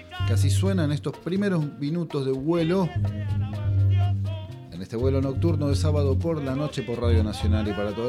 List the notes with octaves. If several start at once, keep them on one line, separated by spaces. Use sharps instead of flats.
G2
G#2
G#2
G2
F#2
G2
F#2
F#2
F2
F2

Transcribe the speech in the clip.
que así suena en estos primeros minutos de vuelo, en este vuelo nocturno de sábado por la noche por Radio Nacional y para todo